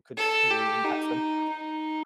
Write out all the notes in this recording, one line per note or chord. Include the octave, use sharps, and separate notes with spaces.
A4
G4
D#4
D#4